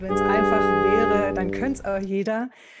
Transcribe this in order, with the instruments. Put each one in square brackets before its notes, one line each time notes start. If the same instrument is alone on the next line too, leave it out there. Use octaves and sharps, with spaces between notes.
[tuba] G2 [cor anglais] G#4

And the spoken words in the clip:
wenn es einfach wäre, dann könnte es auch jeder.